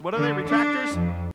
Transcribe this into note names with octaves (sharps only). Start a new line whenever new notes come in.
D3
D4
F2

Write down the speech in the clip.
What are they, retractors?